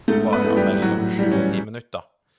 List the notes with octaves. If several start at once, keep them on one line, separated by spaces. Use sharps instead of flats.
G#2 A3 A4
B3 B4
E3 A3
G3 G4
A2 F#3 F#4
E3 G3
C#4